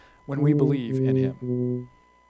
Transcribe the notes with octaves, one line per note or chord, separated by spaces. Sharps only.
D3
C3
B2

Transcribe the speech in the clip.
when we believe in him.